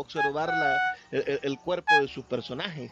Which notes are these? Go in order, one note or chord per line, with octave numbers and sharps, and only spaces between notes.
G#5
F#5
G#5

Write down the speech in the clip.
observar la, el, cuerpo de sus personajes,